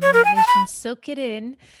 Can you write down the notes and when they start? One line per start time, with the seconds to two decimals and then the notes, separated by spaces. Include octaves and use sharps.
0.02 C#5
0.14 A#4
0.25 G#5
0.36 A5
0.47 B5